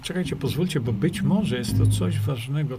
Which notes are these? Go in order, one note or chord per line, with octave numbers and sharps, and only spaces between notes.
C#4
D#3
G2
G3
G#3
G#1
G#2